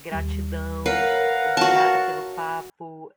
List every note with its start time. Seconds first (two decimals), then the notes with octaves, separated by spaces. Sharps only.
0.12 D#2 G3
0.86 A#4 B4 C#5 F5 F#5 A#5
1.57 F#4 A5